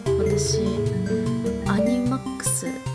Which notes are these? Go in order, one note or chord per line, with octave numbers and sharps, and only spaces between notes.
E2 G4
C#3 A4
G#4
E2
A4
A#3
A2 G#4
F#3
A#3 A4
A#3
D2 A#4
G3
D5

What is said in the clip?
私アニマックス